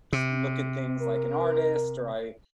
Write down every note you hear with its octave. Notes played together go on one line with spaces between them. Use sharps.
C3
A#4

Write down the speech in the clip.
look at things like an artist or I